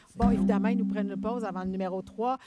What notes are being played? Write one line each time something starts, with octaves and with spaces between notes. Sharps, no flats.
G3 C4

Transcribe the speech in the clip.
Bon, long. évidemment, ils nous prennent une pause avant le numéro 3.